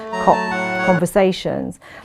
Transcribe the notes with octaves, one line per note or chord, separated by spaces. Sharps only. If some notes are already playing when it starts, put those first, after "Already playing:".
Already playing: A3
F#3 A#5
A5
A2 F#5
C#5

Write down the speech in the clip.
COP conversations.